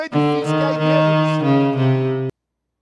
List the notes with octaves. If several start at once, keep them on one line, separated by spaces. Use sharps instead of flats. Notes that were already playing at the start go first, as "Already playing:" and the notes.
D3
D#3
D#3
C#3
C3